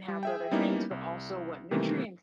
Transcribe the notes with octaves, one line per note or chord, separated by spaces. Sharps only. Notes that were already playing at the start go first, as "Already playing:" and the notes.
G3
G#4 E5 G5
G3 A#3 B3 C#4 D#4 E4
C2
C3 D#3 E3 G3 A3 A#3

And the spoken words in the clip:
have with other things, but also what nutrients